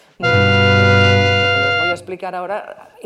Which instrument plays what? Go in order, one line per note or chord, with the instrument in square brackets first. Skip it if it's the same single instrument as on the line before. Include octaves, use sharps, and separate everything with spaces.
[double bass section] G2 B2 [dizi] B4 [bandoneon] F5 F6